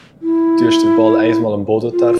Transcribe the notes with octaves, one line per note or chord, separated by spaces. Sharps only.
E4
F4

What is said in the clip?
Du hast den Ball einmal am Boden